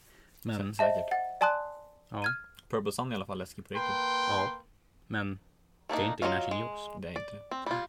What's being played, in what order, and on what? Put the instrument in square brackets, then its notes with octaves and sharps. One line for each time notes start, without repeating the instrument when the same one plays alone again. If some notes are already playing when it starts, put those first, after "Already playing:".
[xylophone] C5 D#5 E5 A5
F#5 A6
D5 G#5 A5 C6 D#6 F#6
F6 G#6 D#7
[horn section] A#3 B4 G5 C6
[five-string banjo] A3 A#3 D4 D#4
F#3 C#4 F4 D#5 F5
G#3
D5
C4
G3 F4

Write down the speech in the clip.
Men Säkert. ja, Purple Sun är i alla fall läskig på riktigt. ja. Men det är inte Gnashing Jaws. Det är inte det.